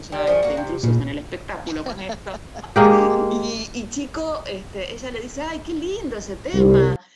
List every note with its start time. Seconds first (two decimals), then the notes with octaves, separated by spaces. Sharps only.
0.12 G3
0.27 F3 A3 G#4
0.43 A#3 F#4
0.57 C3
0.83 A#2 C#3
2.76 G#3 A#3 G4
6.54 C2